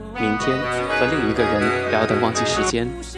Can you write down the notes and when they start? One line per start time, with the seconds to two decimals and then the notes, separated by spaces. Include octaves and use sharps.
0.15 B3
0.39 F#4 B4 D#5
0.63 B2
0.87 A#3 D#4 G#4 B4
1.11 B2
1.34 A#3 D#4 G#4 B4
1.59 B2
1.84 G#3 D#4 G#4
2.07 B2
2.31 G#3 D#4 G#4
2.55 F#3